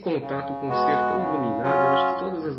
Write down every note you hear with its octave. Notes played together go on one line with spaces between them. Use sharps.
C#3
G#3 B3 F#4
C#3
F#3 C#4 F4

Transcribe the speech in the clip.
contato com um ser tão iluminado, eu acho que todas as